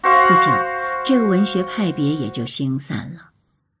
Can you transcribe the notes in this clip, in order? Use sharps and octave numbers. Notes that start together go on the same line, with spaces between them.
F#4 C5 F5